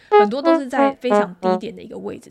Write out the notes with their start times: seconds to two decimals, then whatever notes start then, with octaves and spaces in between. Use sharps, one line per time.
0.13 G#4
0.45 E4
0.78 C#4
1.11 G#3
1.44 F#3